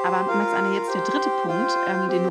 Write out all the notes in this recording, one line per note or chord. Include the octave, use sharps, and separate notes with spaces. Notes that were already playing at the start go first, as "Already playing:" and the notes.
Already playing: G4 C5
F4 A#4 F5
G4 C5 G5
F4 C5 G5
C4 G4 C5 G5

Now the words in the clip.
Aber Max, Anna, jetzt der dritte Punkt, ähm, den du